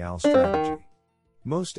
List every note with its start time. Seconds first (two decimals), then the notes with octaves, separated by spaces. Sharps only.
0.24 D4
0.34 C4
0.44 G3
0.54 D#3